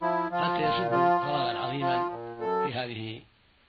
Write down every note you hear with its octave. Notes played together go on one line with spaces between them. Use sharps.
F3 E4
F3 F4
A#2 F4
F3 F4
F3
F3
F3 F4
A#2
F#2 A4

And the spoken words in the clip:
حتى يسدوا فراغا عظيما في هذه